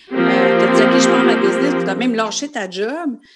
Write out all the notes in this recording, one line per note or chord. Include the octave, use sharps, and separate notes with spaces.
F3 A#3 C4 G4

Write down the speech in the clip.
euh, tu as dit, OK, je pars ma business, tu as même lâché ta job.